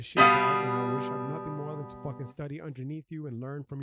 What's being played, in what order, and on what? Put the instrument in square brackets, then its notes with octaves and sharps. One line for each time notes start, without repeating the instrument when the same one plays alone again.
[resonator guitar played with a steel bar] B2 G3 B3 F5